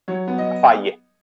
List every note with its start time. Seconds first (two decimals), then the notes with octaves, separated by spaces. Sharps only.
0.08 F#3 C#5
0.28 B3
0.38 D#5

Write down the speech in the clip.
falle,